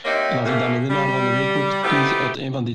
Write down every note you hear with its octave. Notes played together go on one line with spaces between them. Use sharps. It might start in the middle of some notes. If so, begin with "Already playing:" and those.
A#3 C4 D#4 G4 C#5 E5
G#2 A3 A#3
G3
A3 B3 C4 D#4 E4 G4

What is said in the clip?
En als ik dan de winnaar van de week moet kiezen uit een van die